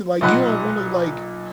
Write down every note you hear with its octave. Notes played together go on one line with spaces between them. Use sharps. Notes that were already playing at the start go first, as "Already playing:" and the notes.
B1 A#2 D#4 F#5 B5 C6